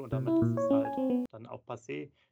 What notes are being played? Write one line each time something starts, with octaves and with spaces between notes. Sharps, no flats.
C3
E4
A#2
C#5
C#4
G#5
C4
B3